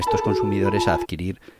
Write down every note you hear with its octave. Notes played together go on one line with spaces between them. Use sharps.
B5
A4 A#4 A5
G#4
F#4
F4
F4 B5
A5
G#5